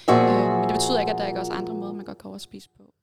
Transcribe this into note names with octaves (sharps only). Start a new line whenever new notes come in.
A#2 F3 F#4 G#4 E5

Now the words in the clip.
Mm. Øhm, men det betyder ikke, at der ikke er også andre måder, man godt kan overspise på.